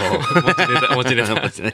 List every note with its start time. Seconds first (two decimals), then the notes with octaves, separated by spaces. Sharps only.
0.25 D#6
0.63 D#6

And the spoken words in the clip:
持ちネタ、持ちネタ。